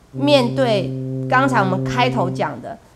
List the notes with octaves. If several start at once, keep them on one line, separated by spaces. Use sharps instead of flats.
C3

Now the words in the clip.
面对刚才我们开头讲的，